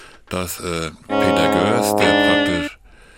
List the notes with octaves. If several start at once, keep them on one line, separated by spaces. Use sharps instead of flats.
G#2 C#4
D4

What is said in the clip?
dass äh, Peter Görs, der praktisch